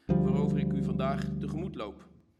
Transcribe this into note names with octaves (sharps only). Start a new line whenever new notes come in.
D2 F3 G3